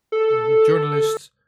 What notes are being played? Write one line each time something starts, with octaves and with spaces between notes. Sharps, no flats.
A4